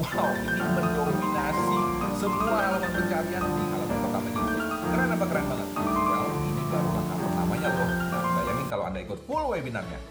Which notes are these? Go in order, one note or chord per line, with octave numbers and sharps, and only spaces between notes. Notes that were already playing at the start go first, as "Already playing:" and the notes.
A#2 G3 C4 A6
G6
A6
G6
F2 D3 A3 F6
D#6
D#2 D#3 G3 C4 D#6
C6
A#5
G2 D3 F3 A#3 C6
C6
D6
A#2 G3 D4 D#6
C6
D6
D#6
A2 G3 C4 F6
G6
F6
A6
G2 F3 C4 G6
G2 D3 F3 D#6
A#2 G3 A#3 D4
D#2 D#3 A3 D6
G6
F6
D#6
F2 D#3 A#3
C3 G3 D4
G2 D#3 A3 D#6
D6
C6
D6
D2 D3 F3
F2 D3 A3
F2 C3 G3 D4
F6
F2 C3 F3 G6
G6
G6
F6
A#2 F3 C4 D6
C6
D6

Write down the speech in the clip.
Wow, ini mendominasi semua halaman pencarian di halaman pertamanya YouTube. Keren apa keren banget? Well, ini baru langkah pertamanya loh. Nah, bayangin kalau Anda ikut full webinarnya.